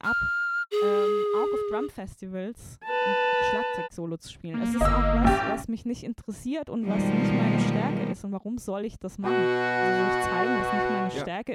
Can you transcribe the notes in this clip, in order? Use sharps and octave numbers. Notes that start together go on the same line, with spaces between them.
F6
G#4
B4 A5
A#3
G1 D#5 E6
A1 G4
B2 D#3 F3 G3 G#3 A#3
B2 F#4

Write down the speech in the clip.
ab, ähm, auch auf Drum-Festivals ein Schlagzeug-Solo zu spielen. Es ist auch was, was mich nicht interessiert und was nicht meine Stärke ist. Und warum soll ich das machen? Wieso soll ich zeigen, was nicht meine ja. Stärke